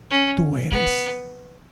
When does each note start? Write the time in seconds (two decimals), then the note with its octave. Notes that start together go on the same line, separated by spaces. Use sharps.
0.11 C#4
0.71 B3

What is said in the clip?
tú eres.